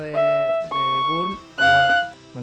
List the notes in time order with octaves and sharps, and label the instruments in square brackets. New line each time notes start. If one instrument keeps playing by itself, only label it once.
[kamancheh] E5
C#6
F5 F#6